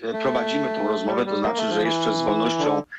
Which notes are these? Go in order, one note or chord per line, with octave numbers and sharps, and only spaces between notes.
A3
G3
G3
A#3
A3
F3
E3
D3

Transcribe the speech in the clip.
prowadzimy tą rozmowę, to znaczy, że jeszcze z wolnością